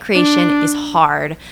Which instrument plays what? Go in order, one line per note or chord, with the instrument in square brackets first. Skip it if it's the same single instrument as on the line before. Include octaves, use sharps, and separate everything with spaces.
[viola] D4